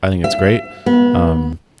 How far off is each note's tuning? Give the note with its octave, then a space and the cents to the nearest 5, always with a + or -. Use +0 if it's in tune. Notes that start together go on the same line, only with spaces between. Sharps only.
E5 +35
B3 -25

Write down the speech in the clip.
I think it's great. Um,